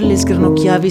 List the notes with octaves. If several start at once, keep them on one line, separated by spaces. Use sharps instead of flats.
F1
D#3